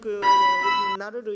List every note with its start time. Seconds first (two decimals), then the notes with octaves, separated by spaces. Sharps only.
0.22 B5
0.61 B5 E6